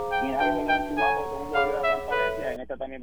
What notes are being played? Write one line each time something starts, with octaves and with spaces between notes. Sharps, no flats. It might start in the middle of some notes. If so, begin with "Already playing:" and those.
Already playing: G#4 C5 F5 A#5 D6
G5
D4 F#4 B4 E5 G5 A5
G5
A4 C#5 F#5 G#5 A#5 C#6
G#4 C#5 F5 F#5 B5 D6
E5
A4 B4 C#5 E5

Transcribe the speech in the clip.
y nadie se quedó encima porque todo el mundo vio la transparencia, en esta también